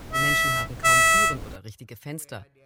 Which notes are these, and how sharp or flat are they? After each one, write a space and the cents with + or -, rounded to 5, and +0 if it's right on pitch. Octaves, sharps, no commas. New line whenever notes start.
E5 -15
E5 -15